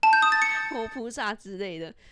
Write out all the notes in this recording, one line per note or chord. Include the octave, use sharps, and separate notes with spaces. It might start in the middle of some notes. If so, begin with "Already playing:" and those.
A5
G6
D#6
A6
C#7